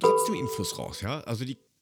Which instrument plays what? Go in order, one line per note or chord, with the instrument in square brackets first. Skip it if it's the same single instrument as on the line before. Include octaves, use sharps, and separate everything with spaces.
[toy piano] G4 A4 B4 B5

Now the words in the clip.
trotzdem Infos raus. Ja, also die,